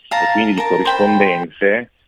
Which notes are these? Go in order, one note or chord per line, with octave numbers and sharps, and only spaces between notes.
F5 A5 A#5
A#4 A5
C5 G5 B5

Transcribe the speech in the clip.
e quindi di corrispondenze